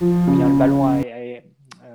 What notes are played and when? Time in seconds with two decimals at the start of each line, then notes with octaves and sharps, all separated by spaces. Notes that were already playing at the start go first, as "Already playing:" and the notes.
Already playing: F3
0.27 C#3